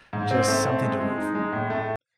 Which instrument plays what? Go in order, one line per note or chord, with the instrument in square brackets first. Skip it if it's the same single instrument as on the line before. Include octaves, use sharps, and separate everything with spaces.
[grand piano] G#2
C4
A3
C4
G#3
G#3
D#4
G#3
A2
A3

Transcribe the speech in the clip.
just something to root for.